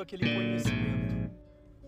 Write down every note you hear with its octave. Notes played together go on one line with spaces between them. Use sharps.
A#2 D3
A#1 G#2 C3